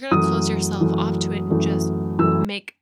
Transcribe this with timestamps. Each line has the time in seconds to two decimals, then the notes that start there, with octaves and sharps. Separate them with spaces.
0.11 F#2 E3 A3 D#6
0.81 F#2 E3 A3
1.50 F#2 E3 A3
2.19 F#2 E3 A3 E6